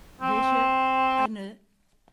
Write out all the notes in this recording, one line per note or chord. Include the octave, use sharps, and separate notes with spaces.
C4